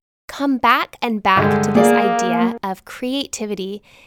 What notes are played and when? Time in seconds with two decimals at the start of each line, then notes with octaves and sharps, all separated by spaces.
1.36 G2 D3 G#3
1.75 A#3 G#4 D5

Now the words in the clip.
come back and back to this idea of creativity